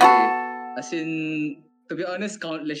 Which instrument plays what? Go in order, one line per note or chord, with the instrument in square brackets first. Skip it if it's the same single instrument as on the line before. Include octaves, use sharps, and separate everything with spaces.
[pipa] B3 F#4 A4